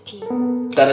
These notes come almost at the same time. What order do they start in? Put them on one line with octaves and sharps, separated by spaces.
A4 A#4 B3